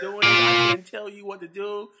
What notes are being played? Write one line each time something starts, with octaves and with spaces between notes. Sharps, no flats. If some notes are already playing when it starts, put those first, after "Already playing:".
F4 D5